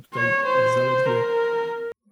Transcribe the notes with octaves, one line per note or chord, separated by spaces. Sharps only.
C#5
C5
A#4